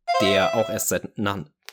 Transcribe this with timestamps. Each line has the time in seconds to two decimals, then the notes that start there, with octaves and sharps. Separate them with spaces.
0.08 F5
0.14 C5
0.20 E5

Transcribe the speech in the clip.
der auch erst seit nach,